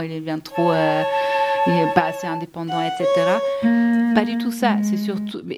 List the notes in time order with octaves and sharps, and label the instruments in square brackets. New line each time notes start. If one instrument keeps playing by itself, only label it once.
[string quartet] C#5 [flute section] A5
[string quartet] F#5
C#5
A#3
G#3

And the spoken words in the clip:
il devient trop euh, il est pas assez indépendant etc pas du tout ça. C'est surtout